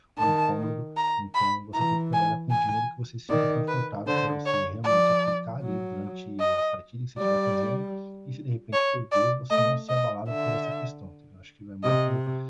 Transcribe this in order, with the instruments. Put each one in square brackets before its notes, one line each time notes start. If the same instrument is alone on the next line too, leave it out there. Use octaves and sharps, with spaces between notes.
[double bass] D#3 [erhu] A5
[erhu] A#5
B5
[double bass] E3 [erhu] A#5
[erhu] G#5
G#5
[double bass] D#3 [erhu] D5
[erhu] B4
[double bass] D3 [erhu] C5
[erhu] C#5
[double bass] F3 [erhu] D5
[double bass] F#3
[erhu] D#5
[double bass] G3 [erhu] D5
[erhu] C#5
D5
[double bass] A3 [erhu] D#5
[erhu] D#5
[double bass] D3 [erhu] E5
[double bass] C3 [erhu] D#5